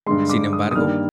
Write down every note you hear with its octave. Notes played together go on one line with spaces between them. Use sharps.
G2 D3 G#3 C6
D6
D#6
D#6
G2 D#3 G3 A#3 F6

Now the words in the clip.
Sin embargo,